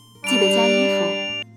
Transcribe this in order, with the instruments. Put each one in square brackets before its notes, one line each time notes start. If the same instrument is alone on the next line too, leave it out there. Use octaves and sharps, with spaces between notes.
[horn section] G3 [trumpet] D4 [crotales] D7 F7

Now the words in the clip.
记得加衣服，